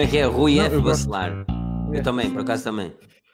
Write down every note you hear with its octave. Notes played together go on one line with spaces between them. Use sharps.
A#1
D#2
C#2
G2
A#1
C4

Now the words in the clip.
é que é? Rui Não, F. eu gosto- Bacelar. Eu também, por Bacelar. acaso também.